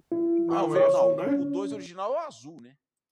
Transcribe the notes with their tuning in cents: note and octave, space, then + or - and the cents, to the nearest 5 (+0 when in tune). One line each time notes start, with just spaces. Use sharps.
E4 +40
C#5 -15
C#4 +35